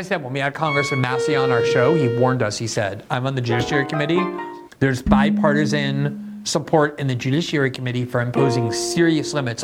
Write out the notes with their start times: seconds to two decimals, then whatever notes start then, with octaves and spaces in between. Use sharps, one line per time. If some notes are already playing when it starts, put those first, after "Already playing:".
0.67 C#6
1.09 A#4
3.49 G#4 A#4 B4 F#5
3.70 D#4 F#5 C6
3.94 E5 G5 D#6
4.15 D4 F4 G4 A5 C6 D6
4.38 A#5
5.06 G#3 A3
8.35 A#3 F4 A#4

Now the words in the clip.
said, when we had Congressman Massie on our show, he warned us. He said, I'm on the Judiciary Committee. There's bipartisan support in the Judiciary Committee for imposing serious limits